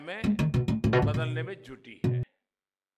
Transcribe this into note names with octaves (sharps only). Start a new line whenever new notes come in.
G#3
D#3
B2
A2
A2
B2
A2
B2
B2